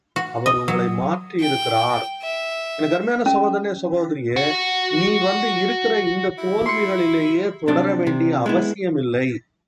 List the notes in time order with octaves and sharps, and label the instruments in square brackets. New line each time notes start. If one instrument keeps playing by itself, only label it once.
[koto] F#4
D#5
F#3
[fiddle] G5
E5
[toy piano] C#4
[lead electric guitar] F#4 F#5
[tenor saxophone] E4 [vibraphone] F#4 G4
[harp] C6 C#7
[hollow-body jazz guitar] C3 F#3 D4
C3
G#3 B3 E4